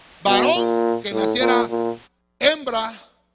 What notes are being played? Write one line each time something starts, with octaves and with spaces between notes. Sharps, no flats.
B2
A#2
A2
A#2
A#2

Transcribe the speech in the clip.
varón, que naciera hembra